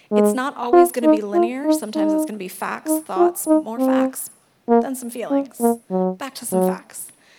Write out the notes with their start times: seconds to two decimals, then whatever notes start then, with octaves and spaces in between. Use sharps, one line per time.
0.12 G#3
0.73 F4
1.04 D#4
1.34 F4
1.64 D#4
1.95 D#4
2.87 D#4
3.17 F4
3.47 D#4
3.78 C4
4.69 A#3
5.30 C#4
5.61 A#3
5.91 F#3
6.52 F#3